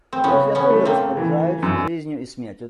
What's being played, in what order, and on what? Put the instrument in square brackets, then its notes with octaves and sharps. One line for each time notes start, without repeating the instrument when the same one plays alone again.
[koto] C4
[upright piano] C#3 [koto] B3 C#4
[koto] B3 C#4
[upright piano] A3
[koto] A#3 C4
[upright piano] E3
F#2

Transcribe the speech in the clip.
То есть я тоже распоряжаюсь жизнью и смертью.